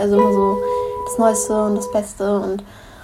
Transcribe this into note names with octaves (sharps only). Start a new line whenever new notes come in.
G#4 B4 B5